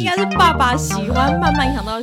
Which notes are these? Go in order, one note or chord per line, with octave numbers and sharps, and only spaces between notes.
G3 F5
D#2 D#5
F5
D#2
D#3
G3
D#2
F5
F3 G5
A#1 G5
A5
A#1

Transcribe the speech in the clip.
应该是爸爸喜欢，慢慢影响到。